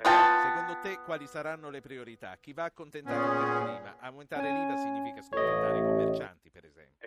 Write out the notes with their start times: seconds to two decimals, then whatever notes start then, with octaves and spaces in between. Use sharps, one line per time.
0.05 B3 F4 G5 A5
3.06 A#2 B3 C#4 G#4
4.36 C#4 G#5
5.33 A1 C#5 D#5